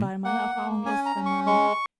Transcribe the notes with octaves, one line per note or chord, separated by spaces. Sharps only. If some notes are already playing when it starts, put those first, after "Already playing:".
A#3 F#5
A#3
C#4 G#5
A#5
C#4
C#6
G#3 C#6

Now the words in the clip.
Weil meine Erfahrung ist, wenn man